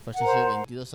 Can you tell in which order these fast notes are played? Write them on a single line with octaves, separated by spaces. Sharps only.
F#5 A#4 A#5 C5